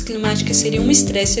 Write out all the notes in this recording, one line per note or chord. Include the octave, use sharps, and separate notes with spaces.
G1
D3
G2